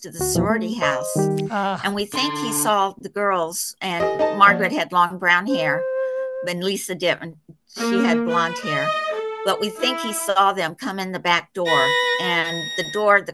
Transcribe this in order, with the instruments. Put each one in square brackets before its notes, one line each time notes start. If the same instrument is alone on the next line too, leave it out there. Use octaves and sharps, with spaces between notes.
[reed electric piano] D2 F#4
E2 A#2 E3 F3
A3
C5 D#5
D#3 G3 G4
[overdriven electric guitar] D3 C6
[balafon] G4 A4 G#5 [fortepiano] D#5
[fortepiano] D#4 D#5 A5
[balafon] F3 A#3 D5
[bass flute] C5
[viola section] A#3
B4
D#5
A4
E4
[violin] B4 A#6
A#6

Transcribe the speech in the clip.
to the sorority house. Uh, And we think he saw the girls, and Margaret had long brown hair, and Lisa didn't. She had blonde hair. But we think he saw them come in the back door, and the door, the